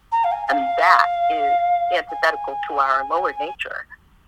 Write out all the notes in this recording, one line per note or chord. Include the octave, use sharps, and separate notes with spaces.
A#5
F5
G#5
G#5
F5
G#5